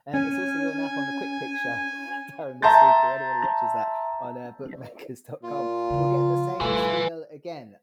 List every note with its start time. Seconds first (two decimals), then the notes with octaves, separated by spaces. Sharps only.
0.14 C#4 G#5
2.62 E5 A5 A#5 C6 G6 A6
5.43 A#2 F4
5.90 C#3 F3
6.61 B2 G3 A3 B4 G#5